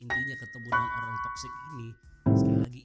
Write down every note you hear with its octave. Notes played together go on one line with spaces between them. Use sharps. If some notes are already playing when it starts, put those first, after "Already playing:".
A#6
B5 C#6 F#6
C2 A2 D#3 C4